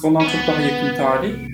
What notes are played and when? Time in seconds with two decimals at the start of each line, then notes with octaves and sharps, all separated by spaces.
0.21 C#4
0.26 B3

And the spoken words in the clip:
onlar çok daha yakın tarih.